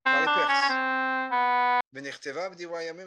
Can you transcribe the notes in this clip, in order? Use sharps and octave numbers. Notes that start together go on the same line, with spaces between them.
C4
D4
C#4
C#4
C4
B3